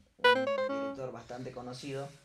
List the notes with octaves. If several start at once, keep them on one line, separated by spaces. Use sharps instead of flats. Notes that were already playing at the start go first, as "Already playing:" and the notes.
B4
C4
C#5
C5
C#4